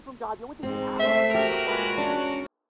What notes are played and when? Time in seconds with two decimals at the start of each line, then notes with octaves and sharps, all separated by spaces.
0.63 G#2 C4
1.00 A3 C5 E5
1.34 F#4 G4 A#4
1.67 A#2 G#3 B4 G#5
1.98 C#4 D4